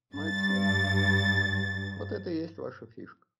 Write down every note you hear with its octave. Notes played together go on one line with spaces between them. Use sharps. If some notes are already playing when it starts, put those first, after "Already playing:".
G2 A6